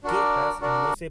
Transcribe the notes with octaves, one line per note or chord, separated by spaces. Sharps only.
D4 F#4 A#4 D5
D4 F#4 A#4 D5